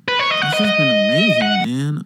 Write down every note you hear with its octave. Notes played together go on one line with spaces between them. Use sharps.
B4
C#5
D#5
F#5
D#5
D#5
F#5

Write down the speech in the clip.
it's just been amazing, man.